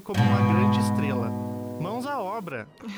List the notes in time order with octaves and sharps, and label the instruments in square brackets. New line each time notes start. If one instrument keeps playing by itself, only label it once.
[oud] G#2 B2